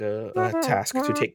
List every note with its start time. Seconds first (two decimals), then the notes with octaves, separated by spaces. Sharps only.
0.35 F#4
0.52 E4
0.64 C4
0.68 B3
0.93 C4
1.02 D4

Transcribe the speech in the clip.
a, a task to take